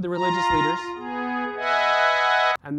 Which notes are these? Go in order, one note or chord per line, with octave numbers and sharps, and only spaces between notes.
F4 A#5
B3 G#4
B4 D#5 E5 F#5 G#5